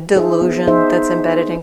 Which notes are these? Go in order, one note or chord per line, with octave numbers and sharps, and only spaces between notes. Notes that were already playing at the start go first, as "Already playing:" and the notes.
D#4 G#4 C5 E5
B3
D#4 G#4 C5 E5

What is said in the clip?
delusion that's embedded in